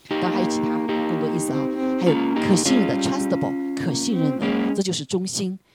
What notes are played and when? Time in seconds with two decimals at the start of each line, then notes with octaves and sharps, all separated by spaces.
0.11 D#4 G4
0.30 A#3
0.89 D#4 G4
1.48 C4
1.77 C4
2.06 A#3 C#4 F4
2.36 D#4 G4
2.66 G#3 C#4 F4
2.95 G3
3.83 A#3
4.12 C4
4.41 G#3 A#3 C#4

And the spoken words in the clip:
当然还有其他更多意思哈，还有可信任的 （trustable），可信任的，这就是忠心。